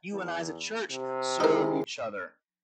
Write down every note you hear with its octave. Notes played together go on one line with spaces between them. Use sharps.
E2
C3
D#3 G#3 D#4 E4 A#4